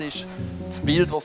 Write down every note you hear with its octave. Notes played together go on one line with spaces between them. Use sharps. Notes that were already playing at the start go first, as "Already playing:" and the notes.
F#3
F2
F#3
D2